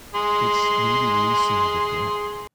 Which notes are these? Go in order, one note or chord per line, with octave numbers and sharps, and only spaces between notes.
G#4 C6